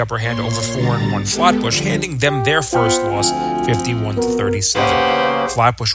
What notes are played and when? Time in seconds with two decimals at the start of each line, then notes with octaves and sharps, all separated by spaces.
0.20 A#2 C#5 C6
0.76 B2 D3 G3 A#5 A6
1.30 G#3 B3 G4 A4
1.66 D3 F3 G3
2.27 G4
2.73 B3 F4 C5 G5 F6
3.11 D2 F3 C4 G#5
4.17 B3 F#4 A#4
4.75 C#3 A#3 B3 C#4 G4 C5 F#5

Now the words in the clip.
upper hand over 4 and 1 Flatbush, handing them their first loss 51 to 37. Flatbush